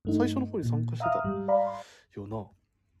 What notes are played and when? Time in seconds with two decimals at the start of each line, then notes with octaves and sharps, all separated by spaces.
0.05 G2 A3 D#4
0.63 A#2
1.00 E5 F5 A#5 D#6 F6
1.24 G#2 G3
1.48 D5 F5 A#5 B5
1.67 C6